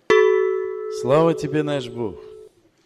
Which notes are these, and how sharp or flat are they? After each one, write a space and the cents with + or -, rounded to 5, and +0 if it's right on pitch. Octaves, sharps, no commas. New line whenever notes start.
F#4 +35 A4 -35 E6 -5